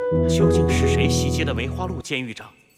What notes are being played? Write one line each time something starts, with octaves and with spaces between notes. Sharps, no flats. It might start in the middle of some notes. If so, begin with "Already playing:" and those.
Already playing: B4
E2 E3 B3 E4
E2 E3 B3 E4 G#4
F#4
E2 B2 F#3 B3 E4 F#4
G#4
E2 B2 F#3 B3 E4